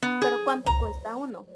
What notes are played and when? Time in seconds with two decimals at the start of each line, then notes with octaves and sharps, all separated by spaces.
0.02 B3
0.22 G#4
0.66 A#5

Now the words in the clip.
Pero ¿cuánto cuesta uno?